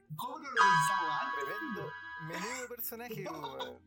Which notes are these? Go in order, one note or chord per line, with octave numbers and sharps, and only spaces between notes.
B5 C#6 D#6 F6 G6 G#6